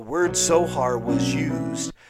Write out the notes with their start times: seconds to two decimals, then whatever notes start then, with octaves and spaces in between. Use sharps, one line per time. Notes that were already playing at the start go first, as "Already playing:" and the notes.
0.22 B1 F#3
1.07 B1 F#3 A#3 C4 C#4 D5
1.47 E3